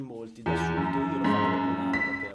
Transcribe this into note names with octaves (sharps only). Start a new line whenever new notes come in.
E2
F#2
G#2
F#2
B6